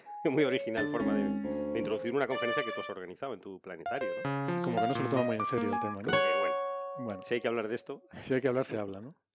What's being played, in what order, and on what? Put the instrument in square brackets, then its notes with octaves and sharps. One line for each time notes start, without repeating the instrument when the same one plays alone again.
[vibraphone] G#5
C#5
[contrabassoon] D3 [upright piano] A6
[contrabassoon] G#1 [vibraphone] G#3 [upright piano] C#4
[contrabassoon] D2 [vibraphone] C5
[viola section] D5
[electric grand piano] F5
C5
C#3
F3
F5
A#2
D#5
D6
A#3
G#5
[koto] C#5 F#5